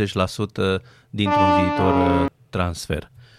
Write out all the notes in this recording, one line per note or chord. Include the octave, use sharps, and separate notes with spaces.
D4
C#3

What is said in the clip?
20% dintr-un viitor uh, transfer.